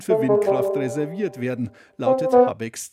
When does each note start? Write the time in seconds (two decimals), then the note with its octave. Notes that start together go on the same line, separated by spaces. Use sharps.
0.10 A3
0.29 G#3
0.47 G3
2.06 C4
2.33 B3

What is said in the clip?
für Windkraft reserviert werden, lautet Habecks